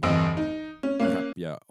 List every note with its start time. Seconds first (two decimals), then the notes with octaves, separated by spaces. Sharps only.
0.03 G1 E2 C4 D#5 E6 D7
0.37 D#4
0.83 C#4
1.00 A#3 C#4 F5 F#6